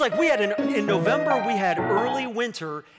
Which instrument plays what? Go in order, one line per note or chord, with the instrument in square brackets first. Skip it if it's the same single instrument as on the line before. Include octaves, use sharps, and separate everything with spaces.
[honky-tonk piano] D#5
C#4
E3
D#5
G5
B1
G#5